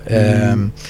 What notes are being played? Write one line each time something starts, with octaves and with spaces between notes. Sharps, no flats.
A#2